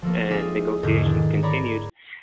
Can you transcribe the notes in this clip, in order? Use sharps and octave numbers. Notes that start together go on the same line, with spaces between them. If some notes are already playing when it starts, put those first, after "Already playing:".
F3 A3 A#3
C4 D#4 F4 G#4 D5 E5
E1 E2 G#2 D3 G6 G#6
D#3 D4
C#5 D5 A#5 B5 D6